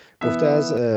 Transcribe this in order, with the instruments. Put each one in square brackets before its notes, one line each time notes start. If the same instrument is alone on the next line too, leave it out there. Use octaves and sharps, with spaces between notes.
[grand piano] E3 B3 E5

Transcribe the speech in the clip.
گفته از